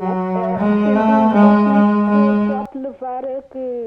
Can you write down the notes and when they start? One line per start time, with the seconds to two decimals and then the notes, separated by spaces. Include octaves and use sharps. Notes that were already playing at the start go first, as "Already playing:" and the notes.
Already playing: F#3
0.58 G#3
0.95 A3
1.33 G#3
1.72 G#3
2.09 G#3